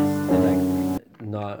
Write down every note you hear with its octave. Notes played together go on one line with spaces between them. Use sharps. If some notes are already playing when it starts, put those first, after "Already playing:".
Already playing: G2 D3 D4
F#2 D3 C#4